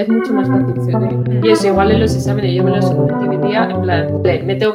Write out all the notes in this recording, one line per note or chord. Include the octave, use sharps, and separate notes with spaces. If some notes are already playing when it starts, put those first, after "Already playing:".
F#4
C4
B2
B2
B2
A3
B2
B2
E4
G3
E2
C3
C3
C3
C3
F#3
C3
D3
B3
D3
B3
F#3
G2
D3
G2
C3
C3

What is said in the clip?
es mucho más fácil seguir. Y eso, igual en los exámenes, yo me lo subdividía en plan, vale, me tengo